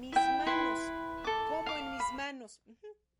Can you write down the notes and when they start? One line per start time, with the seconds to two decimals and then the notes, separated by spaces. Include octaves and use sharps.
0.12 E4 G5
0.47 E4 B4 C6
1.24 A4 D6
1.66 F5 D6
2.00 B5